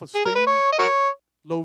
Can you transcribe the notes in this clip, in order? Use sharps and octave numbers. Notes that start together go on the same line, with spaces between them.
G#4
A#4
B4
C#5
D#5
F#4 A#4 C#5